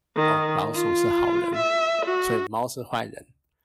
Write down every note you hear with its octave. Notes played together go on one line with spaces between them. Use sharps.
D#3
F4
E5
F#4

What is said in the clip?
哦，老鼠是好人，所以猫是坏人。